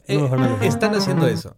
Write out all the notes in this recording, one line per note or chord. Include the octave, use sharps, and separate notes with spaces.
C4
A#3
G#3
G3
C#3
E3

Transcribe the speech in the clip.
eh, mejor analogía. están haciendo eso.